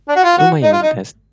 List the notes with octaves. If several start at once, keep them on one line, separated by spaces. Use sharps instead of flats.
D4
F#4
F4
F#4
D#4
F4
D#4